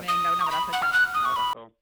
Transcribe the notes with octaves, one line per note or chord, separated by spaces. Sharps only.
D#6
C#6
A#5
B5
F#5
F6
F#6
D#6
C#6
B5